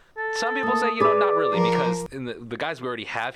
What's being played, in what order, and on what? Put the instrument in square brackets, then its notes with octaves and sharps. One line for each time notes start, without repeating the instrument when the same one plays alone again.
[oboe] A4
[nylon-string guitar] A3 A#3 [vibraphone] D#6
[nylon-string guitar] G#4 B4 [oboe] D5 [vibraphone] D6
[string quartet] F3 A#4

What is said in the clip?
Some people say, you know, not really, because in the, the guys we already have